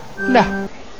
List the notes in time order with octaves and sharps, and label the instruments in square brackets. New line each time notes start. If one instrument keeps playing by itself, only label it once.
[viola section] G3 [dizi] G6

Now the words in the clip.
لا.